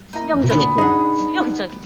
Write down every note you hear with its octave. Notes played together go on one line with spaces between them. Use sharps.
A#3 D#4 E4 A#5
D2 A#2 D3 B3
D4 D#4 G#4 F#5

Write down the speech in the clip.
치명적인. 무조건 치명적인.